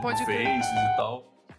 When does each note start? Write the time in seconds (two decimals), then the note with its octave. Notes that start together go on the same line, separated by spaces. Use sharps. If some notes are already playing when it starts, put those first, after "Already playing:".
Already playing: G5 G#5
0.12 A5
0.45 G5
0.61 F#5
0.76 F#5